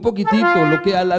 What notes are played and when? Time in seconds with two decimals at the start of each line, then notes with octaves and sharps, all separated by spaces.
0.23 A4
0.32 C#5
0.40 F4